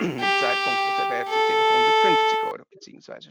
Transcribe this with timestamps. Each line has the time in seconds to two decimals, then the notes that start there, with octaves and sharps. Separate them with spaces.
0.20 G4
1.29 A4